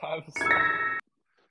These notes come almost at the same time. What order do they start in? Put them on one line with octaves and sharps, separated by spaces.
C#7 G#6 E6 A#6